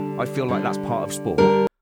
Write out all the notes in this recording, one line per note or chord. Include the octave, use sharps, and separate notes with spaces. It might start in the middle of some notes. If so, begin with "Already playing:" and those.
Already playing: D3 G3 D4
D3 G3 D4
D3 G3 D4 A#4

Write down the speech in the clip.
I feel like that's part of sport.